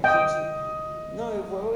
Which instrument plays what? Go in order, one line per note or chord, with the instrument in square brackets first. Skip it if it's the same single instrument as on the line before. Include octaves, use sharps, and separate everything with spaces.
[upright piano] D#5 D#6 [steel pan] G5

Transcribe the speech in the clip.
a gente, não, eu vou,